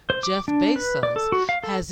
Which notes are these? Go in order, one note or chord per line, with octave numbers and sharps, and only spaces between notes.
C5
D6
D4
B4
D5
A4
F#4
F5
A4